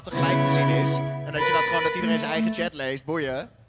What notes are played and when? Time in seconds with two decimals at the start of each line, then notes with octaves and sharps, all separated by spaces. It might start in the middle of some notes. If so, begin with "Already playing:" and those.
0.13 C#3 B3 E4
1.36 A#4 B4 B5 A6
1.99 A3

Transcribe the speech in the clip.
tegelijk te zien is. En dat je dat gewoon, dat iedereen zijn eigen chat leest, boeien.